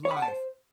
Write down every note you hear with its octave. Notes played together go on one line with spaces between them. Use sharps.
C#5
B5
F#5
A5
C5